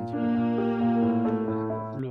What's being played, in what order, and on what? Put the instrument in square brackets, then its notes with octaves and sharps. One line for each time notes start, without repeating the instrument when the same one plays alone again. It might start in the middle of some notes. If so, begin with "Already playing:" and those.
Already playing: [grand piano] A#2
[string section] A#3 [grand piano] D4
[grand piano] A#2
G4
A#2
A2
A3
A2
E4